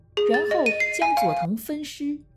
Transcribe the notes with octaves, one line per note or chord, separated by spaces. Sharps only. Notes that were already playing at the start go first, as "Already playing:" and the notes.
G#4
A6
D#5
D#7
C7
G#5
F5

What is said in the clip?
然后将佐藤分尸，